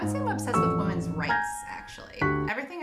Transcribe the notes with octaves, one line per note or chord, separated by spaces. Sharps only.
G#2
A1 F2 A4 C#6 E6
G#5 A#5 F6 G6 G#6 A#6
D2 G4 C#6 F#6 B6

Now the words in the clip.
would say I'm obsessed with women's rights, actually. Everything